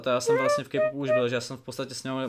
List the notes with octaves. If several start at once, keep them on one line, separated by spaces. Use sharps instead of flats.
A#4
C5
D5
D#5
D#5